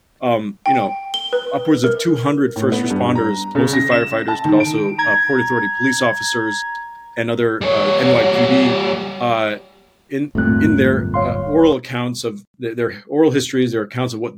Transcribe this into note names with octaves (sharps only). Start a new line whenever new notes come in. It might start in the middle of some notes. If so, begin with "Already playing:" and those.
G5
G7
B4
A#4
A2
B3
G2
A#5
C#3
A#6
E7
A5
D#3
D7
A#5 G#6
G3 C#5
D1 G2 A#2 A3 C4 F#6
C#5 F5 C6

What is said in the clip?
um, you know upwards of 200 first responders, mostly firefighters, but also uh, Port Authority police officers and other uh, NYPD, uh, in in their uh, oral accounts of their, their, oral histories, their accounts of what